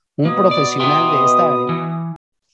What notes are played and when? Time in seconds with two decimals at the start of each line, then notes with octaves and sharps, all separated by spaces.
0.25 B2 A#3 D#6
0.51 D5
0.80 E5 G5 C6
1.69 E3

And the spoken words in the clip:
un profesional de esta área,